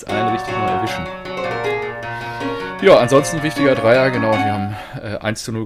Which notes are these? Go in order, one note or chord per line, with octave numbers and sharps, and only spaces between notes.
F#3 F#4
A#2
F#3 F#4
A#2
F#3
F#3
F#3
C5
A#2
A#4
A#3 G#4
A#2
A#2
A#2
C#4 A#4
F#3
A#2
A#2
A#2 C5
A#2
C#4 C#5
A#2
F#3 D#5
C#4
C#4 F#5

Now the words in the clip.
es einen richtig noch erwischen. Ja, ansonsten wichtiger Dreier, genau, die haben äh, 1 zu 0